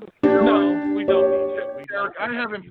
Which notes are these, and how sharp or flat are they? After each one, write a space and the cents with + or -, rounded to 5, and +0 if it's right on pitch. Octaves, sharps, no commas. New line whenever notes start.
D4 +0 G4 +0
G4 +0 C#5 +0